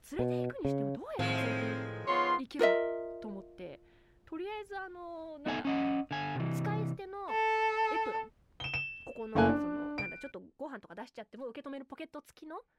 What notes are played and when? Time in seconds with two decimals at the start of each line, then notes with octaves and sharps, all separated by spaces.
0.19 B2
0.65 C#3
1.19 A2 D#3 F3 G#3 C4
2.08 B3 F4 C#5 C6
2.59 F4 A#4 D#5 E5
5.46 B3 D#4 A4 E5 G#5
5.65 C#4 D#5 F#5
6.11 D3 G#5
6.35 C3 E3
7.30 A4
8.60 E7 G7
8.74 E7
9.35 F#1 A3 A#3 E4 G#5 F#6
9.49 D4
9.98 D7